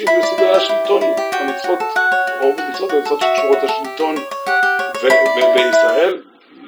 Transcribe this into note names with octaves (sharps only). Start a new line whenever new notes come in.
E4 B5
D5
E4
G4
E4
D5
E4
G4
F#4 G5
C#5
F#4
A4
F#4 F#5
C#5
F#4
A4
F#4
C#5
F#4
A4
F#4 E5
C#5
F#4
A4
G4
G4
C#5
C#5
G4 F#5
G4
C#5
C#5
E4 B5
D5
E4
B4
E4
D5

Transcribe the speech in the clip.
בסדרי השלטון, המצוות, רוב המצוות המצוות שקשורות לשלטון ובישראל,